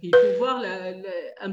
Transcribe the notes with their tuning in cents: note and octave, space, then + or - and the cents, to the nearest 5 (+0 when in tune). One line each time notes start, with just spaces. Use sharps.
B4 -10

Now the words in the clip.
il faut voir un